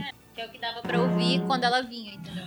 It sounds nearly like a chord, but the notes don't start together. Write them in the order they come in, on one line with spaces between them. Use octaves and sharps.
F#2 F3 G#3 F#3